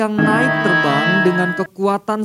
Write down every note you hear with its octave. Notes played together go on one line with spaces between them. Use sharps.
D#3 A3 D#4 E4 G#6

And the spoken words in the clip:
yang naik terbang dengan kekuatan